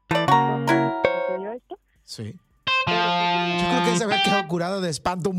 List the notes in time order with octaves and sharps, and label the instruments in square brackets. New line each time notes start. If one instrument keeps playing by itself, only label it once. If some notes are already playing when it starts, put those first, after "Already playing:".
[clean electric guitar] E3 [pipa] A3 D5
[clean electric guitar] C#3 A#3 [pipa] F#4 A#5
[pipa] F#3 E4 A#4
[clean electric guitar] C5 C#5
[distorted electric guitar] C5
F3
G4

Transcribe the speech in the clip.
dos años que sucedió esto, Sí. Pero sé que no es Yo creo que de haber quedado curada de espanto un